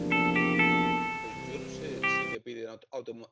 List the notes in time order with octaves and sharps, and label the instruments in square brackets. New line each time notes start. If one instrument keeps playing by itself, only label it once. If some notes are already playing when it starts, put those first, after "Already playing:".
Already playing: [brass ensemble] E2 C3 F3 A#3 D4
[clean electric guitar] A4
G4
A4
[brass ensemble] C2 C3 E3
[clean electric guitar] G4